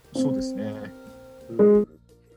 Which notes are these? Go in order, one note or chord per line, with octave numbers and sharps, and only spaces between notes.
C4
G#3